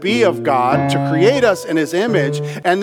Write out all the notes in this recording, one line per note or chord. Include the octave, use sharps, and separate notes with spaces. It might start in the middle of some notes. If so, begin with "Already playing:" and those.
A#2
C#3
B4
D3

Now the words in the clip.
be of God to create us in his image and